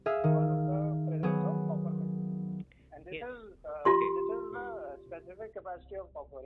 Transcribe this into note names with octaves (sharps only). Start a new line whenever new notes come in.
G#4 E5 F5
D#3
F#3 B3 G#4
F4 G4 C6